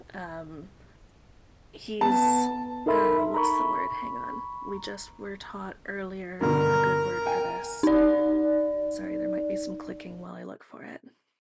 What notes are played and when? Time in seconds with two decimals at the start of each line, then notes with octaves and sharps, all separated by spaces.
2.01 B3 A5
2.86 D#4 A4 A#4 E5 B5 C6
3.34 A#5 B5 C#6
6.41 G2 B2 D3 A#4
7.26 G5 G#5
7.83 D#4 D5